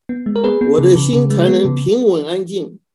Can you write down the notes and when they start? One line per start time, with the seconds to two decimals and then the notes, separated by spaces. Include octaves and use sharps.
0.09 B3
0.26 G#3
0.36 A#4
0.44 B3 G#4 B4
0.61 B3
0.78 C#3
0.95 C#3
1.13 C#3
1.30 G#3
1.48 B3
1.65 C#3